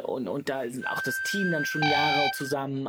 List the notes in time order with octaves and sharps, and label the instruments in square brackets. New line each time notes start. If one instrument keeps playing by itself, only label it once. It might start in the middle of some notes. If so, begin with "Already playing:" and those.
[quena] G6
[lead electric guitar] F#5 G5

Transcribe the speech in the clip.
und, und da sind auch das Team dann schon Jahre zusammen.